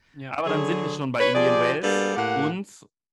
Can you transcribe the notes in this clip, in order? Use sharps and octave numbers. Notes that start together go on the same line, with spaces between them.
D3 F#3 G#4
B4 C#5
F3 G4 G#4 D5
G3 A#3 B3 D4 G#4 A4
A2 A#3 G4 F#5